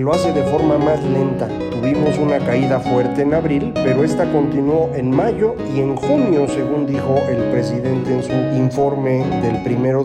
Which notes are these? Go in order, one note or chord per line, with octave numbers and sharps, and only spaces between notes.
F#2 F#3 B3 C#5
F#5
C#5
G#4
D#2 C#3 B3 D#4 F#4
G#4
D#2 D#3 F#3 C#4
F#2 F#3 D#4 G#4
B4
B4
D#5
D#2 C#3 F#3 B4
D#5
F#5
D#5
G#2 D#3 F#3 C#4 C#5
D#5
F#5
F#5
B2 G#3 C#4 F#5
D#2 D#3 F#3 D#4
D#2 C#3 F#3 B3 D#4 D#5
D#5
B4
G#4
D#2 D#3 B3 D#4
D#2 C#3 B3
D#2 D#3 B3 F#4
G#2 G#3 D#4
C#3 F#3 B3 G#4
D#5
D#5
C#3 B3 D#4 C#5
F#2 C#3 B3 C#5
C#5
C#3 G#3 D#4
G#2 F#3 B3 D#4 B4
F#4
G#4
C#5
C#3 B3 D#4 D#5
C#3 G#3 D#4
D#2 D#3 F#3 C#4 F#5
F#5
G#5
F#5
C#3 G#3 D#4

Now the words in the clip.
lo hace de forma más lenta. Tuvimos una caída fuerte en abril, pero esta continuó en mayo y en junio, según dijo el presidente en su informe del primero